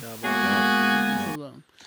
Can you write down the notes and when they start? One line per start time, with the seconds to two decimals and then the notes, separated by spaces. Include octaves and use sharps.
0.24 G#3 A#3 B3 F#4 G#4 G#5